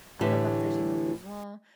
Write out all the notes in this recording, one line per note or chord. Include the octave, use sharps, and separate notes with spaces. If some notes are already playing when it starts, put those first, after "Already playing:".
A2 D3 E3 G4